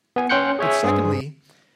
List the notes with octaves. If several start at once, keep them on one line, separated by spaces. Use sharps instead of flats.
B3 G#5
C#4 G5 C6 F#6 G6 C#7
G#4 C#5 E5 G#5
G2 G#4 C5